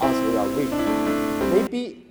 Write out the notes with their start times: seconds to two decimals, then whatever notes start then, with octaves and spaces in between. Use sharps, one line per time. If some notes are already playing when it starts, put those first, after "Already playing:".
0.02 C4 E4
0.72 D4
0.79 E4
0.87 A3 D4
1.06 A3 D4
1.41 G3 C4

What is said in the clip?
us we are weak. Maybe